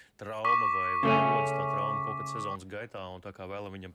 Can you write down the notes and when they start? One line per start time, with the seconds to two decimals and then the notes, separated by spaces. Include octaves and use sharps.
0.45 C#6 D6 B6
1.03 C#3 A3 C#4